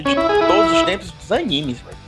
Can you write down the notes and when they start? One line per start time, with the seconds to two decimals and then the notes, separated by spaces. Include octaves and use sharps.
0.05 C#4
0.17 E4
0.29 G#4
0.41 E4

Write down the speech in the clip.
de todos os tempos dos animes, véio.